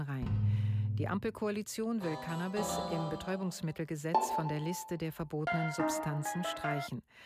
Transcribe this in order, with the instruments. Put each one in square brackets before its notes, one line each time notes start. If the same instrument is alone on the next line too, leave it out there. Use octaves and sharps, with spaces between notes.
[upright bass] G#2 B2
[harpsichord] C3 D#3 B3
B4 E5
D#2 E3 F3 G3 C#4 E4
F3 A#3 C4 D4 E4
E3 G3
[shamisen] A5
[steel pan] F5
D#4
G#5
E5
F5